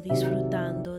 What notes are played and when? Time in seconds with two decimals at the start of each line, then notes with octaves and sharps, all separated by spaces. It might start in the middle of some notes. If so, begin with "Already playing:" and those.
0.09 C3 D#3 F#3 E5
0.31 E5
0.52 E5